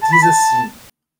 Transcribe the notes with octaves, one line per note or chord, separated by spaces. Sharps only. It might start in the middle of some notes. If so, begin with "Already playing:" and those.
A5
B5
A5